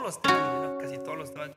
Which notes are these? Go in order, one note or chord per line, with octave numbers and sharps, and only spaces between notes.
C#4 F#4